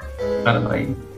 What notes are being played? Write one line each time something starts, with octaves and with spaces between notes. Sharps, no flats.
G#3 E4 A4 B4